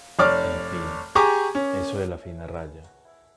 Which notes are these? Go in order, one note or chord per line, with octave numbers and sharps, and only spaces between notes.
F1 C#5 D5 D6 F6
G4 G#4 G#5 A#5 C#6 D6
C#4